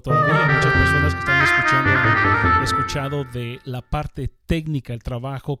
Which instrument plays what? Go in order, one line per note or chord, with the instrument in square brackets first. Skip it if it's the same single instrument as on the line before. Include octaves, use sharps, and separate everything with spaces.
[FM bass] D3 [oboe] D#5
[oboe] D5
[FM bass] D#3
[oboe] A4
A#4
[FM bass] D3 [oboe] G4
[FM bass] C3
F2
[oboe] F4
D#4
F4
D#4
[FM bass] G2 [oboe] D4
[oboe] F4
[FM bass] A2 [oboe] D#4
[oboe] G4
[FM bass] G2 [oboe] A4
[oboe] A#4
[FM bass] F2 [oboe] A4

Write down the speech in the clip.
todavía. Muchas personas que están escuchando han escuchado de la parte técnica, el trabajo